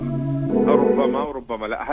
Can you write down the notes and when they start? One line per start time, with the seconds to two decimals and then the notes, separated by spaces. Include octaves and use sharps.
0.01 C#3 E4
0.50 G#3 A#3 B3 F#4 A4 B4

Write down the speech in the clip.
ربما وربما لا.